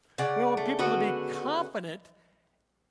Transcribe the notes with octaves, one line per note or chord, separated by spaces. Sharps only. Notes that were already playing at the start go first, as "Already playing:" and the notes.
C#3 D5 F#5
A3
D3 B3 F#4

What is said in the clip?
We want people to be confident